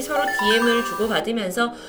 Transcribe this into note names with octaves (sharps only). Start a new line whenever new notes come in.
G5
A6
B5
G6
D6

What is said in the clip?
서로 DM을 주고받으면서